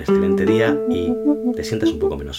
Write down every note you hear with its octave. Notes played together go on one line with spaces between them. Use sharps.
G3 G4
G4
A3 E4
D4
B3
B3
D4
B3
E4
G4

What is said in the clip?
excelente día y te sientas un poco menos